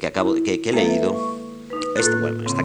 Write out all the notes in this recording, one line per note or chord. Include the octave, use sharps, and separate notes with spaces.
E4
G#3 A#3 A4 B4 E5 F5
C#6
D#4 B4
A2 A#3 F4 A4 F#6 A6
C#3 C4